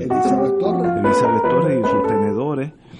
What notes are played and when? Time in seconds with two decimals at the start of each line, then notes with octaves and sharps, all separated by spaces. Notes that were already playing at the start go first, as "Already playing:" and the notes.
0.10 F#4
0.24 G#3 C4
0.37 G4
0.64 F3 F#4
0.84 F4
1.04 A3 C#4 B4
1.24 A#4
1.44 F3 B4
1.63 C5
1.84 A3 C#4 B4
2.04 A4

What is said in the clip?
Elizabeth Torres. Elizabeth Torres y sus tenedores.